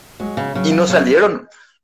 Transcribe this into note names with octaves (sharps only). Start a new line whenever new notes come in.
F#3 G#3
C#3
C#3 F#3
C#3
C#3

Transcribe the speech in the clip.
y no salieron